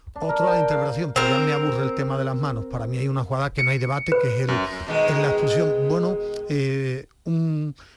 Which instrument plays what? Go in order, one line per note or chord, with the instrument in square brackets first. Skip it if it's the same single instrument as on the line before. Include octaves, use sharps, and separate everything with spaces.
[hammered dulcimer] D4
A#4
G5
F5
[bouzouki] C4 A#4
[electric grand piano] C#7
[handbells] B4
[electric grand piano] F#2
[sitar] B2 D#3 G#3